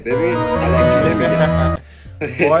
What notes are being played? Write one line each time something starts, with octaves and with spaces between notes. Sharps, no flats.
A#2 B4
A#3 D#4
B4
E2 C#5
B2 F#3 B3 D#4 D#5
G#2 D#5
E3 B3 D#5
E2 D#5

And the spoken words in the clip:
ببین الکی نمیگم.